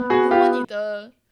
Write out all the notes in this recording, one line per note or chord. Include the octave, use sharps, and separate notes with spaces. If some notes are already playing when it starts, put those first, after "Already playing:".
Already playing: B3
F#4 G#4
F4 G4